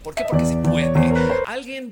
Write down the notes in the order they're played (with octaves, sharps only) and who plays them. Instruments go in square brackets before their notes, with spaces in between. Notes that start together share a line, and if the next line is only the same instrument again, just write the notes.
[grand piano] E5
D#5
[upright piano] E2 [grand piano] D5
[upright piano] E2 [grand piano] D5
[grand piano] C#5
[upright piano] E2 [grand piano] C5
[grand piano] A#4
B4
C5